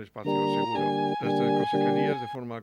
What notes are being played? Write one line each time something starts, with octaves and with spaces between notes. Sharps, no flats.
D3 G3 A#3 D4 G4 A#5
D3 G3 A#3 D4 G4 G#5
D3 G3 A#3 D4 G4 G#5
D3 G3 A#3 D4 G4